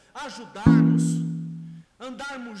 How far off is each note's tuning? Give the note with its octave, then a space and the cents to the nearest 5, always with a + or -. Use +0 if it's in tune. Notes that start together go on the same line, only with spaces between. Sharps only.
E3 +0 A#3 +0 C#4 +0